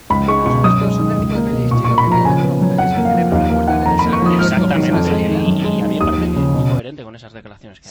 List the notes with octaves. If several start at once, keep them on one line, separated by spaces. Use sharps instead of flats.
C#2 B5
G#3 C#6
B2 C#6
F#2 D#6
G#3
D#3
C#2
A#3
B2
A#2 C#6
A#3 C#6
B5
F3 A#5
C#3 G#5
B3
F#3
F2 F#5
A#3
F5
F3
D#2 F5
A#3 F5
D#3 F#5
F2 A#5
A#3 B5
C#6
F3 D#6
G#2 F6
F#3
D#3
F2
G#3
D#3
F#2
G#3
D#3
D#2 D#6
F3
C#3
B2